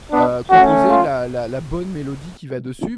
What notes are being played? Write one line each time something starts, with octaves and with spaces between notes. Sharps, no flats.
B3 D4
A3 C#4 F#4
F4